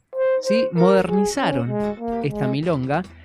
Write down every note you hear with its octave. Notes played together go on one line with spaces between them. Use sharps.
C5
C5
A#4
G#4
C#4
G#3
A#3
G#3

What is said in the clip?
¿sí? Modernizaron esta milonga